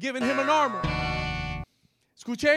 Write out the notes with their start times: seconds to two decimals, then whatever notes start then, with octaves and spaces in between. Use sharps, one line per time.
0.21 B2
0.83 F1 D#2 D#3 D4 F#4